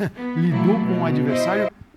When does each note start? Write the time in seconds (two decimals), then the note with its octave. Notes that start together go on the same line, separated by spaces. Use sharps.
0.15 B3
0.51 E3 F#3 A3 A#3 E4
0.81 B2
1.26 E4 C5 D#5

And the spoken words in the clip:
lidou com o adversário